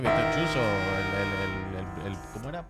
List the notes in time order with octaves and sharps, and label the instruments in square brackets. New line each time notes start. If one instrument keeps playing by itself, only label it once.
[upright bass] E1 C#4 [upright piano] A1 D#3 E5 [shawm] A#4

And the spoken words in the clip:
¿Viste el chuso? El, el- el- el- el- ¿Cómo era?